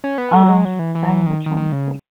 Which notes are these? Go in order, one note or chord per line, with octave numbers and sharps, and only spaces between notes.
C#4
B3
A3
F#3
G#3
F#3
E3
E3
D#3
D#3
D#3
C#3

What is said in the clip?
Um, deciding which one to pick.